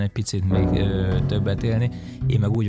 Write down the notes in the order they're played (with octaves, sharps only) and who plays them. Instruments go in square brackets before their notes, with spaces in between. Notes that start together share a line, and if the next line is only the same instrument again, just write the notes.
[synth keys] A#1 F#2 B2
[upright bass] C#3 A3
B3
D#1 C3